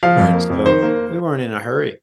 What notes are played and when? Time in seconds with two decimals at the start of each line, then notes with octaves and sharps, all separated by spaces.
0.03 F3 F5
0.18 F2
0.34 A#3
0.50 F2
0.66 D#3 C5
0.83 A#3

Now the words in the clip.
Right. so we weren't in a hurry.